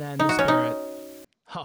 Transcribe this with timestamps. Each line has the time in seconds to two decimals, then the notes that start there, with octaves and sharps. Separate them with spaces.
0.19 D#4
0.29 F#4
0.39 C#4
0.48 D#4